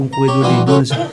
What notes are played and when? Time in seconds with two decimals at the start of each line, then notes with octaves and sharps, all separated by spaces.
0.13 A#5
0.28 G4 C#5
0.41 A#1 E3 G3 F4 F#4 D#6
0.67 F#3 A3 C#4 F4 C#5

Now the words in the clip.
um corredor de endurance,